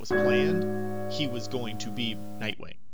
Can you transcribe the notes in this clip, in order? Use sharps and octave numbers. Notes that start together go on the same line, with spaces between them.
G#2 F#4 D5 G#6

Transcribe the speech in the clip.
was planned. He was going to be Nightwing,